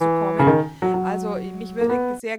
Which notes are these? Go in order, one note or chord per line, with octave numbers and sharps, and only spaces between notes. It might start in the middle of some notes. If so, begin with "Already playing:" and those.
Already playing: E3
C#3
D#3
F#3
F#3
A#3
B3